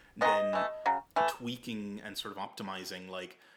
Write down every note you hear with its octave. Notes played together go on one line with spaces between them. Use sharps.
D#3 G#3 B3 D#5
E3 A3
C#3 F#3
E3 A3